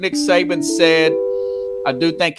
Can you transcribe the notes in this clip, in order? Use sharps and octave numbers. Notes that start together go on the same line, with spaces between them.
D4
D4
E4
E4 A4
G4 B4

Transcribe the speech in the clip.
Nick Saban said. I do think